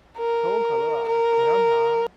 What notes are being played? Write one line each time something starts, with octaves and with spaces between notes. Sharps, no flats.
A#4
A#4